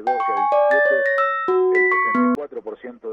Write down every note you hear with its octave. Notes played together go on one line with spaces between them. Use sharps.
G5
C#6
G#5
D5
A6
C#5
A#6
E6
F#4
B6
C#6
B3